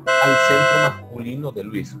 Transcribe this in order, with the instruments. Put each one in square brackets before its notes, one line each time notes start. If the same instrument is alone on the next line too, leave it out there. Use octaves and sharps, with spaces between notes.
[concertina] C5 E5 F#6